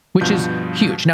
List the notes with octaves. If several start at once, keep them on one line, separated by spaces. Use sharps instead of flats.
G2 B2 F3 G6